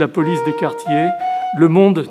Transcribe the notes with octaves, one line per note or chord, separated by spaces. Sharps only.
A#4
F5
F#5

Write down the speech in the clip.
la police des quartiers, le monde